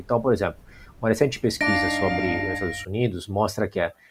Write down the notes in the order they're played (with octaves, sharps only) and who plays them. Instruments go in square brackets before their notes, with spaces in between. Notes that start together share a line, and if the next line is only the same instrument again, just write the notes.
[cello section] G2 D#4 F5 [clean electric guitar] D4 [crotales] A#6 D7